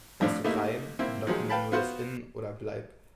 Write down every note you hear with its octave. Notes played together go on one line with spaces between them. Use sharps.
F2 A2 D4 F5
C3 A3 A#3 D#4 E4
A#3 C4 E4
D#3 F3 F#3 G#3
B4 F5 G5 A5 B5
B3 F4 F#4 C5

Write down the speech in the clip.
weißt du, rein mhm. und erkunde nur das In oder bleib